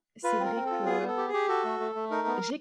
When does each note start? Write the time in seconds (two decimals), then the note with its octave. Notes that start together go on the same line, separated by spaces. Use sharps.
0.24 F4 B4
0.40 C4
0.45 A#4
0.56 C4
0.66 A4
0.71 F4
0.86 B3 G#4
1.02 B3
1.08 A4
1.17 G4
1.28 G#4
1.34 G4
1.49 F#4 A4
1.64 A3
1.80 A3
1.95 A3
2.11 D#4 A#4
2.27 B3